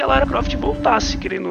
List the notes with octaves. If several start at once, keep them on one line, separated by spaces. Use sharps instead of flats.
D4
C#4
D4
D4
C#4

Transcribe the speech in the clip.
a Lara Croft voltasse, querendo